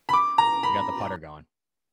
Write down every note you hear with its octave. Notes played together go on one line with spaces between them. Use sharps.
B5
D6
A#5
B5